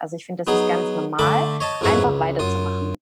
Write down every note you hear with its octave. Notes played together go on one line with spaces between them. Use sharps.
F#3 B3 D#4 G#4
D3 A3 A5 B5 D6
C#5 D#5 A5
F2 G#2 F#3 E4 B4 C#5
C#2
F#2 F4 D#6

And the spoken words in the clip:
Also ich finde, das ist ganz normal, einfach weiterzumachen.